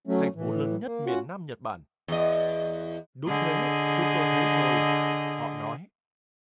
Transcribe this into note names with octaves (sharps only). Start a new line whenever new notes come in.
F#3 A3 C#4
A2 E3
A#3
C#4 F4 F#4 F#5
E2 D#5
D3 G#4 D#5